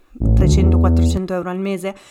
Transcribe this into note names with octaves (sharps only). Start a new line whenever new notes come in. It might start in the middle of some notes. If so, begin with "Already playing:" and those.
A1
D2
E2